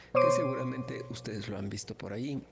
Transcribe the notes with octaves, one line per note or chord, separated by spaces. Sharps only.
B2 C5 C#5 C6 D6 D#7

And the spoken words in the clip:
que seguramente ustedes lo han visto por ahí.